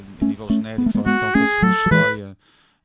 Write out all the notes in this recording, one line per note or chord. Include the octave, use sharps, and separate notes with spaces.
A3 C#4
A3 C#4
B3
A3
G#3 B3
G#3 B3 F#4
A3 C#4 G#4
F#3 A3 A4
F#3
E3 G#3 B4